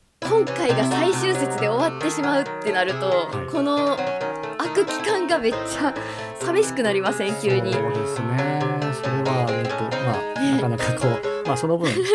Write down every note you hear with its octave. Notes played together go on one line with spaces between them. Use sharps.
E4
C3 C4 D#4
E3 C#4
C3 C4 D#4
E4
A3 D#4 F#4
C3
F#3
C3
A3
D#3
F#3
D#3
A3
C3 E4 G#4
D#3
C3
A3
D#3 D#4
C#4
F#3 C4
C#4
D#3 C#4
A3
D#3 D#4
E4
A3 C4 D#4
E4
A3 C4 D#4
D#3
A2 C4 D#4
E3
A2
A3
C3
E3
C3
G#3
C#3
E3
C#3
A3
C3
F#3
C3
A3
A2 C#4
G#3 C4 D#4
G#3 C4
C4
A2 C#4
C#3 C4 D#4
G#3
G#3
C#3
D#3 C4 D#4
G#3 C#4 E4
G#3 A4 C#5
D#3 G#4 C5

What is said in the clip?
今回が最終節で終わってしまうってなると、はい。この、空く期間がめっちゃ寂しくなりません？急に。そうですね。それはあると。まあ、ね。なかなかこう まあその分